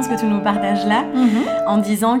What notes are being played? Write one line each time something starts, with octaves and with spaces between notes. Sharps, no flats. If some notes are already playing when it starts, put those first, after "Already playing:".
Already playing: D3
G5
F5
E5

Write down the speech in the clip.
ce que tu nous partages là, mhm. en disant